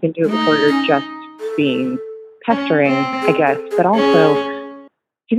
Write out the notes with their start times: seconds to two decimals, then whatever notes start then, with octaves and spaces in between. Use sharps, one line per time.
0.24 G#3
0.31 A3 D#4
0.68 C#4
1.40 A4
2.50 C#4
2.86 C4
3.22 G#4
3.47 A4
3.71 G#4
3.95 C#4 G#4